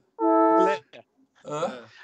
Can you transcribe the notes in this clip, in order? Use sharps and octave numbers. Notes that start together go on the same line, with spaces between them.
E4 A4